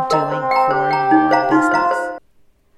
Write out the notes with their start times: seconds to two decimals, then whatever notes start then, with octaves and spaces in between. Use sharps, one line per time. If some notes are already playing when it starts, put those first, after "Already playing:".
Already playing: C4
0.11 A#4 D#5 A#5
0.31 C4 C5
0.51 G5 A#5
0.71 G4 C5
0.91 G5 A#5
1.11 D#4
1.31 C5 F5 A#5
1.51 D#4 F4
1.72 C5 F5 A#5
1.91 C5